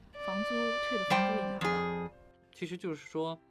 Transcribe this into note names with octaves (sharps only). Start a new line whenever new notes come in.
D5
G3 C5 G5
F2 G#4